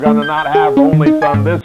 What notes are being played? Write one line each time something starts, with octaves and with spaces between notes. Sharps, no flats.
A3
G6
G6
G#4
C#4
D#3
D#4
G#5
G#2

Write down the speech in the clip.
going to not have only some this